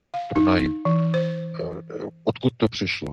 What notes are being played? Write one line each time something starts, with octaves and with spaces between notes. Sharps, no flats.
F5
D#4
E3
C5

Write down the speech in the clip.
pro naivní. Odkud to přišlo?